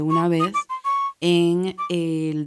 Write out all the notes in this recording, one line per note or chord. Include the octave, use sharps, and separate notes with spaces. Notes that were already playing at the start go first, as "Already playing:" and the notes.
C#6
D#6
D6
C6
C#6
D6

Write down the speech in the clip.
una vez en el